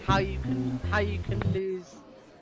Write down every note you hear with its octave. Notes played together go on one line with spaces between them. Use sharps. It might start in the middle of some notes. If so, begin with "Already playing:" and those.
C2 B2 D3 G#3
C2
B2 C4
F2
E1 A2
G2 B2 E3 F#3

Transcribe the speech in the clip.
how you can how you can lose